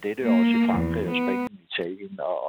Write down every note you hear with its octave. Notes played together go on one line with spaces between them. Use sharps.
A#3
E2
B3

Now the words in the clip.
Det er det også i Frankrig og Spanien, Italien og...